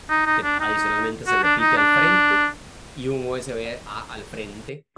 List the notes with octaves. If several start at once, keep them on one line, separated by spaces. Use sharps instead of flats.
D#4
D#4
D4
D#4
F#4
D4
D#4
D4